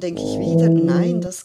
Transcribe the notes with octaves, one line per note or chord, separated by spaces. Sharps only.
G#1
E3
F3